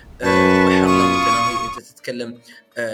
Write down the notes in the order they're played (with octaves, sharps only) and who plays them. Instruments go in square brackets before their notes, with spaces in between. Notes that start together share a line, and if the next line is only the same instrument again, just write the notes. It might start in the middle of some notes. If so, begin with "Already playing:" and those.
[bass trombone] F#2 [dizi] B4 [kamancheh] A5 C#6
[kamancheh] F4 D#6 [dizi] C#6